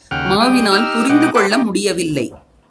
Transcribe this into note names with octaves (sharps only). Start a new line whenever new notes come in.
D#2 C#3 F#5 G5 F6
G3 G#3 G5 D#6
D#4 G4 E6 F6
B2 G#3 D#5 F#5 G5 D6
C5 D5 F#5 G5 A5 B5
D#4 G4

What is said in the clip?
மாவினால் புரிந்து கொள்ள முடியவில்லை.